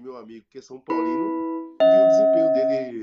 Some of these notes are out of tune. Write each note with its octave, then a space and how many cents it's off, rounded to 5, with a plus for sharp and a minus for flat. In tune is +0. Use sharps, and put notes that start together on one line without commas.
E4 -15 B4 +0 B5 +0
C#4 +0 D#5 +45 F#5 +10